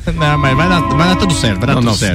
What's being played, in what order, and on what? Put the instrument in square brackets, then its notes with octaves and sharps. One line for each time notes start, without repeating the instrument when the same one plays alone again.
[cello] C#4 E4 [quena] C6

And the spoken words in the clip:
não, mas vai dar, vai dar tudo certo. Vai dar Não, tudo não, se certo.